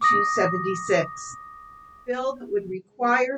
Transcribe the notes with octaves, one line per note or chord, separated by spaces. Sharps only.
D6 D#6 A#6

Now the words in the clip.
276, a bill that would require